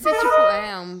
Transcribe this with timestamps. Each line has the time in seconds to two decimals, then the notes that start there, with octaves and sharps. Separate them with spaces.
0.06 D#5
0.12 A4
0.18 A#4
0.24 B4
0.31 D#5